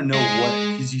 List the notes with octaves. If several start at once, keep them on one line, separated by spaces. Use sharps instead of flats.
G#3 G#4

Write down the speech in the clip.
to know what because you